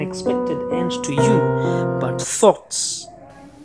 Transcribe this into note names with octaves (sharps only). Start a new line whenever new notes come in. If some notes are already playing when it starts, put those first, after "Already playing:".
Already playing: F#3
B3
B3
C3 A#4
F3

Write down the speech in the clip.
expected end to you, but thoughts